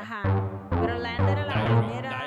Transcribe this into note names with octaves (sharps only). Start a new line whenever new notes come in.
G2
F2
G2
A2
A#2